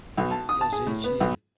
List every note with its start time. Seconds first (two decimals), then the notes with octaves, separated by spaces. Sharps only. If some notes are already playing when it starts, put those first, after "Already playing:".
0.18 B1
0.31 A5
0.49 D#6
0.61 A5
0.73 G#4
0.87 A2
1.04 B3
1.20 B1